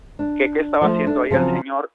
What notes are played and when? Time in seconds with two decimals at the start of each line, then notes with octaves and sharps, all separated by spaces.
0.19 D4
0.81 F3 A3
1.07 D4
1.30 C#3 F3 F#3 C4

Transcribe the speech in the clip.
que qué estaba haciendo ahí el señor.